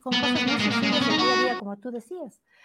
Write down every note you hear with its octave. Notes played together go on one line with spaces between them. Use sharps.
B3
B3
B3
A#3
G#3
A#3
G#3
B3
C#4
D#4
F#4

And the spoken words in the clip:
con cosas muy sencillas del día a día, como tú decías.